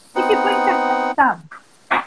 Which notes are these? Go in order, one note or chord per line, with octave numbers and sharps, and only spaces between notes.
B3 C4 D#4 F#5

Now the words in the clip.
e que foi interceptado.